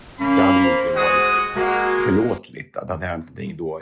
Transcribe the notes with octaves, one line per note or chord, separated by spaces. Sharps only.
A#3 C#4 B5
C5
G#3 F#4 D#6
G#3 A#3 F#4